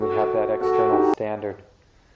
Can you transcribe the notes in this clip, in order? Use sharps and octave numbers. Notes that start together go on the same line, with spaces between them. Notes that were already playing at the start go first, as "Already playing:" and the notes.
Already playing: F#4 A4
F#4 A4
D#4 G4